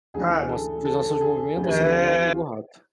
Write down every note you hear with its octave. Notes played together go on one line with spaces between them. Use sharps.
D2 C#3 E3 G#4
A4
A4
A4
G#4
D2 C3 F3 G4
F4